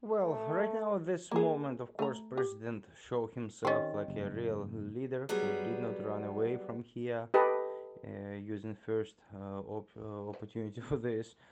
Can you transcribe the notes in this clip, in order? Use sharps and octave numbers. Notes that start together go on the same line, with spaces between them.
A3
A#3 G#4
A3 A#5
G4
D#3 C4 C#4 G4 D#5
F#1
F#3 G3 B3 G#4
G4 A4 B4 D#5